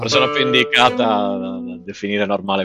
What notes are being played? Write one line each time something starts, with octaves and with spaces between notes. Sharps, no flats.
D3
B3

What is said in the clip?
persona più indicata da da definire normale.